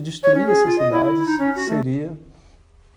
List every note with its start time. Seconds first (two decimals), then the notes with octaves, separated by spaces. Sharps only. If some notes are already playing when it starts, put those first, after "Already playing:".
0.23 C#5
0.34 C#4
0.46 G#4
0.66 F4
0.78 D#5
0.92 E4
1.04 E4
1.26 D#4
1.39 C#4
1.56 F#4
1.69 A3